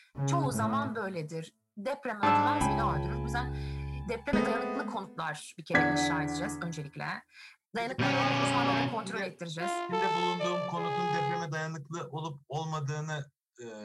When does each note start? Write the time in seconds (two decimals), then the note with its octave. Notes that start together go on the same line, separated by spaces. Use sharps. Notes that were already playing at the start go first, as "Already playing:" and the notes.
0.17 C#3
0.53 A2
2.23 G#2 D4 A5 E6
2.61 C#2 C#3 G5 G#5 B5
4.33 G#3 A3 B3 C4
5.74 E2 D3 D5 F#5 G#6 B6
7.99 B2 C#4
9.60 F4
9.92 A4
10.40 D5
10.78 G#4